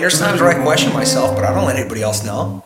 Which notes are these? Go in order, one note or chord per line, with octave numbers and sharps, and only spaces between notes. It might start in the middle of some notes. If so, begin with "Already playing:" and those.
D#3
C3 F3
C#3
C3
C4
D#3
C#4
C4 C#4
G2
C#4
G#2
G3
C#4